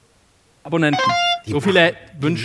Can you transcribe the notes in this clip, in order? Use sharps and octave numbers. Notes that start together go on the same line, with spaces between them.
F#5
C5
C6
F5